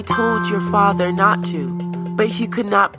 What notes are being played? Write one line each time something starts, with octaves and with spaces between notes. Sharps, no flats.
F3 C6 D6 E6 G6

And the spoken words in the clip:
told your father not to, but he could not